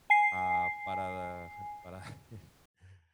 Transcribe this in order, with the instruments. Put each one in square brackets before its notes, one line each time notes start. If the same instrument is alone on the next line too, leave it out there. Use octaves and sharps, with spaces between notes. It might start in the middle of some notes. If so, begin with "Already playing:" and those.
[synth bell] G#5 C7